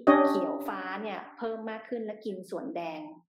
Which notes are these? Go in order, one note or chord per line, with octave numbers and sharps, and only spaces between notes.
C#4 D4 G4 C#5 D#5